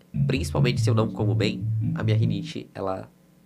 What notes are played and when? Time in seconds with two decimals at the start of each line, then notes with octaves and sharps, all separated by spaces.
0.14 C#3 F#3 A3
0.36 E2
0.56 C#3 F#3 A3
0.76 A2
0.98 F#3 B3 D4
1.19 A2
1.39 F#3 B3 D4
1.61 A2
1.81 E3 B3 D4
2.02 A2
2.23 E3 B3 D4